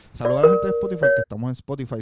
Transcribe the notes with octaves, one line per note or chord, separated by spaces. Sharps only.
D5
A#4
C#5